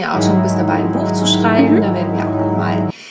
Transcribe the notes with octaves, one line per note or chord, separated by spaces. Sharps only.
G#2 D#3 F#3 G#3 D#4 E4